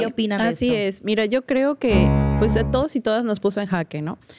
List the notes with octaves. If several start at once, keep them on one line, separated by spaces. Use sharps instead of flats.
C#2 G#3